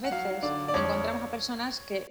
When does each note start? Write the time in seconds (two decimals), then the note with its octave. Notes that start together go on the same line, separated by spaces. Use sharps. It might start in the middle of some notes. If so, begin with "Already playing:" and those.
0.04 F#5
0.11 F#3 F5
0.42 D3 D5
0.68 D5
0.74 F2 C#5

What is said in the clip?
veces encontramos a personas que